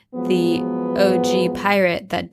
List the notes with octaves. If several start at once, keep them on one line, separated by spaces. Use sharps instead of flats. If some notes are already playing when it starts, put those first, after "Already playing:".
F3 F#3 G#3 B3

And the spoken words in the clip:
the OG pirate that